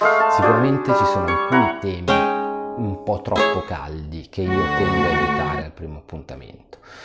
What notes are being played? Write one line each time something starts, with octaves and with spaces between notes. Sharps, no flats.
G#3 A3 F5
A5
D4 F#4 G#4 C5
G3
C#5 C#6
E4 F#5 A#5
G#3 C#4 D#4 G5
E4 G#4 C#5
D2 F#4